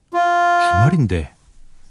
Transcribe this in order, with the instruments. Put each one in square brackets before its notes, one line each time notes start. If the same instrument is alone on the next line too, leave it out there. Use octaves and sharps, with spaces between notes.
[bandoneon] F4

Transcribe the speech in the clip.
주말인데.